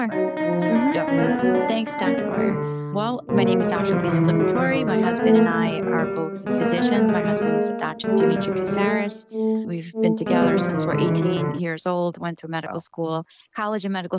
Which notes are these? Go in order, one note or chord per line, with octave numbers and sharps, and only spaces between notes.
F#3 D#4
D#4
F3
D#4
D4
D#4
E3 C#4
A#3
B3
F#3 B3
D4
D4
A#3 C#4
G#3
G3 A3
D3
C3 A#3
F#3
G#3
G3
F3
F3
E3
E3 G#3
F#3
F3
D#3
G3 A3
A#3
A3 B3
A#3
A3
G3
F#3 A#3
G3
G#3 B3
A#3
A#3 B3
A3
G#3
G#3
G#3 A#3
G3 A3
A#3
G3
F#3
G3 G#3
A3
A3
A3
G#3 B3
G3
F3
D#3
D3 G#3
E3
F#3
D3